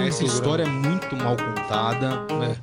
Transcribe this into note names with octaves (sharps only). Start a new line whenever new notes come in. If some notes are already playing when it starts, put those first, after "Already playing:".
Already playing: G#3
A#2
G#3
A#2
E4
C#4
C#4
G#3
D#4
G4
G#3
G4
G#3
D#3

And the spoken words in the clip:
Muito Essa história é muito mal contada, É.